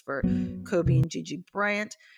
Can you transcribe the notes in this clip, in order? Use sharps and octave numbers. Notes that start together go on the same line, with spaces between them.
G2 F#3 B3
C3 E3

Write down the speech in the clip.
for Kobe and Gigi Bryant,